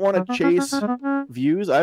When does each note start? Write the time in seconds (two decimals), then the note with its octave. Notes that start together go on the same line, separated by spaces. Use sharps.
0.15 F#3
0.29 B3
0.43 C#4
0.58 C#4
0.72 C#4
0.81 G#3
0.88 B3
1.02 C#4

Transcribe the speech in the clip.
want to chase views. I